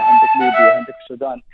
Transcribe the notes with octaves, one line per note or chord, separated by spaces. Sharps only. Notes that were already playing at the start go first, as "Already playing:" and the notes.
Already playing: A5
F#5
E5